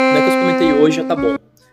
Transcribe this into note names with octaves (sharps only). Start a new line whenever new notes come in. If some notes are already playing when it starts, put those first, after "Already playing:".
Already playing: C4
C4
C#4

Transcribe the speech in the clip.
Não é que eu suplementei hoje já tá bom.